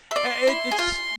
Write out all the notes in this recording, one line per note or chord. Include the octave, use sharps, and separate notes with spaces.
E5
D5 C6
E4
G#4
F4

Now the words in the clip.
Uh, it, it's